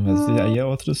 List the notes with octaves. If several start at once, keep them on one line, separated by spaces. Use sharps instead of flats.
D4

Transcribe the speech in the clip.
Mas aí é outros.